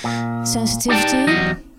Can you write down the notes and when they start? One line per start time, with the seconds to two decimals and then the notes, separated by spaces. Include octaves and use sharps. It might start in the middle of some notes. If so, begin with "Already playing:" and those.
0.04 A#2
0.88 D#4 G4 D5 E5 G5 A5
1.27 E2 F#3 G3 D#5